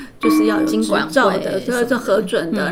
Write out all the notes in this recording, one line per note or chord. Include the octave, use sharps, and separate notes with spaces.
D#4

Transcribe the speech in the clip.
就是要有执照的，这这核准的。